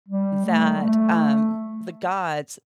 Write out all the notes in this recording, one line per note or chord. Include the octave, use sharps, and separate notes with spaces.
G3
A3
G3
A3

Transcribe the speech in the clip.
that um, the gods,